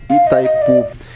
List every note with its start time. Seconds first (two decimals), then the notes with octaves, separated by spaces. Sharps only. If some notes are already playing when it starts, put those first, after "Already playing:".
0.10 F5
0.27 D#5
0.44 D#5
0.62 D5